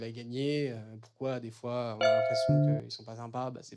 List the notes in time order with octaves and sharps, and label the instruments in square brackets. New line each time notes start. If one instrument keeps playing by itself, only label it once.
[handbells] C5 E5 F6 [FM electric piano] F5 C#7
[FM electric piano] D3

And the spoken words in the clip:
va gagner euh, Pourquoi des fois on a l'impression qu'ils sont pas sympas bah, C'est